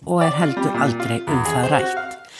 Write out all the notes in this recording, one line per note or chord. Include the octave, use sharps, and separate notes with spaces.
D5
F4
G3
A#2
F4
E2
G#4
C5
F#4
F5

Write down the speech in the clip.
og er heldur aldrei um það rætt.